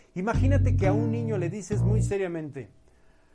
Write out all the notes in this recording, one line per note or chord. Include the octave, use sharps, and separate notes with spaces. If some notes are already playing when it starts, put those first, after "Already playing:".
F#1 C3
A2 D3
A#1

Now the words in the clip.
Imagínate que a un niño le dices muy seriamente,